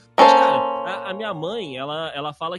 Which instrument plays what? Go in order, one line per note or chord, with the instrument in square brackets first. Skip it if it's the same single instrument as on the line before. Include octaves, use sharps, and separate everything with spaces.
[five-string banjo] A#3 C#4 A4 C5